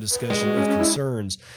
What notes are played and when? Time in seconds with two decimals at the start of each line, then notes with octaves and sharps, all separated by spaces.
0.11 B4
0.30 G#3 B4
0.43 F#4
0.55 C#4
0.68 C#4
0.79 E4